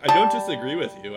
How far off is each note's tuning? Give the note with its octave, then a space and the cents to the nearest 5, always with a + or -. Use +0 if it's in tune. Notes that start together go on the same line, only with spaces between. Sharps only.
G3 +0 A5 +0